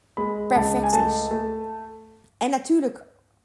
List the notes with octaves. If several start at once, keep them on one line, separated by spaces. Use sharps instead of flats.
G#3 B5
C#2 A5
G#5
A3 A5
A3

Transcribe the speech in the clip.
perfect is. En natuurlijk,